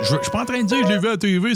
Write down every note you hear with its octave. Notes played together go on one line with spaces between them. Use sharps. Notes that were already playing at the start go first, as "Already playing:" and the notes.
Already playing: B4 C#5
B4
D#5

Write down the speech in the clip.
Je ne suis pas en train de dire que je l'ai vu à la TV,